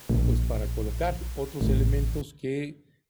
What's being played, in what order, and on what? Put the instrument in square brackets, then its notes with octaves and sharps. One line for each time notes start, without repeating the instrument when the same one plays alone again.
[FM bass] A#1
A1